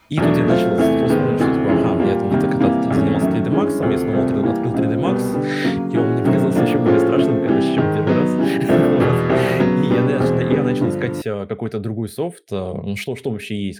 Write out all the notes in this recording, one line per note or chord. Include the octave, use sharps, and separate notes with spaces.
E2 B2 F#3 A3 D4
F#3 A3 C4 F4
E2 C3 E3 A3
G#2 D#3 G#3 B3
D2 C3 E3
F2 C3 E3 G#3 C#4
A#2 G3 A#3
C3 D#3 G3 A#3
C3 E3 G3 A#3
E2 C3 E3 A3 C#4
F#2 D#3 F#3 A3 C#4
G2 E3 G#3 C#4
D2 C3 F3 A3
C2 C3 F3 A3
E3 G3 A#3
C#2 C#3 F3
C2 B2 G3 B3
D3 G3 B3
C#3 F#3 A#3
E3 G#3 C#4 F#4
F#2 D#3 F#3 A3 C4
A2 F3 A#3 D4
A2 F3 G#3 C#4 F4
C#3 F3 A3 C4
C3 E3 G3
G#2 D#3 G#3
F#3 B3 D#4
C#3 E3 G3
C2 C3 F3 A3 D4
E2 B2 G#3 B3
C2 B2 G3 C4 E4
C#3 F#3 B3
B2 G3 B3 D4
E2 B2 G#3 C4
D3 G3 B3
G2 D3 F3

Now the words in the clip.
И тут я начал, вспомнил, что, типа, ага, мне там где-то когда-то занимался 3D Max, я снова открыл открыл 3D Max, и он мне показался еще более страшным, короче, чем первый раз, вот, и я, я начал искать э, какой-то другой софт, э, ну, что, что вообще есть,